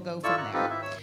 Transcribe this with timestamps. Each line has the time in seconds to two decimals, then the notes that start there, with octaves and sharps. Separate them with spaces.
0.24 E4 F4 A4 D5 C#6 E6
0.38 A#5 F#6
0.54 C4 D#4 F4 G4 A4 B4
0.70 E4 E5
0.82 C#5 E6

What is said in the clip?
go from there.